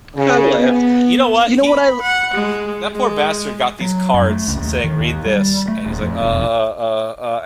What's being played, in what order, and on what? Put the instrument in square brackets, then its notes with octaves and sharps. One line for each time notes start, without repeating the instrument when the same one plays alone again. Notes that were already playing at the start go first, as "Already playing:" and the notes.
[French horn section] C#3
B3
[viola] B5
F#5
G#3
G#3
[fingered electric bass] F#3
F#2
A3
C#2
D#2
D#3
D#2
G3
A3
D#1
F2
E1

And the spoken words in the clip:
I laughed. You know what? You know he, what I. That poor bastard got these cards saying "read this," and he's like, "Uh, uh, uh,"